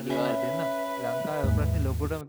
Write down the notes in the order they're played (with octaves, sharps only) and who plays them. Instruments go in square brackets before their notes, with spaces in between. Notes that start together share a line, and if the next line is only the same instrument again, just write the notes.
[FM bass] C#4 [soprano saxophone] B4 [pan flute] E5
[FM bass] D#2 [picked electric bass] G#2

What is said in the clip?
අනිවාර්ය. දෙන්න ලංකා ප්‍රශ්න ලොකොටම